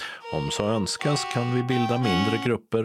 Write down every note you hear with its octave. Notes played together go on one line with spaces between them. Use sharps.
A#4
F#4 G4
A3 G5
C#4 F#5